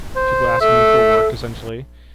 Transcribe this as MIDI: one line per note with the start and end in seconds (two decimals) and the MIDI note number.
0.16 0.59 72
0.61 1.29 69
0.61 1.26 76